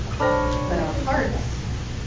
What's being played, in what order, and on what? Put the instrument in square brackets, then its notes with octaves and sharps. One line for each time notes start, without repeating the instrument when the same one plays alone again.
[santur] D4 [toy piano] A4 C5 G5 [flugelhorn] C#5 [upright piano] B5 F6 A#6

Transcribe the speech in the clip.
but our hearts,